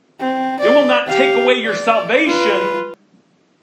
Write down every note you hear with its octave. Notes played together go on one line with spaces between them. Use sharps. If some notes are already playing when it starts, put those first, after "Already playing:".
C4
D5
G4 F5
D5
F4 B4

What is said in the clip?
It will not take away your salvation,